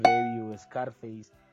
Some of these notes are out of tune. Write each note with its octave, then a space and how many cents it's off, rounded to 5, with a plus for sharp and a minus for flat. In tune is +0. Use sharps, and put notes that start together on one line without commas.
F#5 +5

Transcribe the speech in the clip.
Review, Scarface,